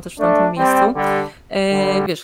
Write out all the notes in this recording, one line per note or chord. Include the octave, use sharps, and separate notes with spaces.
A3 D4
G3 C4
D3 G3
D3 G3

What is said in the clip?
też w tamtym miejscu. Yy, wiesz,